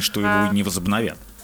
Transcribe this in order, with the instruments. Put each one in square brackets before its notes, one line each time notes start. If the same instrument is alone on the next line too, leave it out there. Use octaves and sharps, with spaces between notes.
[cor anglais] G#3